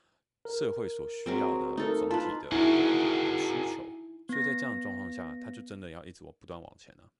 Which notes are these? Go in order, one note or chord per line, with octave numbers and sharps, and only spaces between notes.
A#4
F#3 G#3 C4
A3 D#4 A4 A#4
F4 B4 A5
D#4 E4 F#4 G#4 A#4
B3 A#6